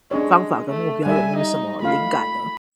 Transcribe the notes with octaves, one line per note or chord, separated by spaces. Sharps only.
G#3 C#4 D4 C#5
A3
G3 D5 E5 G#5
D#4
A3 F4 F5 B5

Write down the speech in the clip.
方法跟目标有没有什么灵感呢？